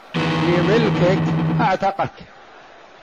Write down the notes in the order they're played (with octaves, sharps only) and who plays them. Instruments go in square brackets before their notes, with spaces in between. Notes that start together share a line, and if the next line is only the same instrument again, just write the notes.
[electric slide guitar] D#3 E3 B3